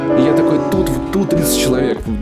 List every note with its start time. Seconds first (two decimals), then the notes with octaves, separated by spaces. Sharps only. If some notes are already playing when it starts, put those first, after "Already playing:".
Already playing: E2 C#3 E3 E4
0.10 D4
0.17 F#4
0.25 E4
0.33 D4
0.57 C#4
1.28 E2 D3 G3 B3 D4 F#4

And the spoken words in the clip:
И я такой, тут, тут 30 человек